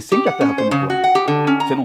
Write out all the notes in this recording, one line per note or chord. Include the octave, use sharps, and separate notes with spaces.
G4
F#5
C#4
C5
C#3
F#4
F#5
G4
D3
C#4
A#5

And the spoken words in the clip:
sente a Terra como plana. Você não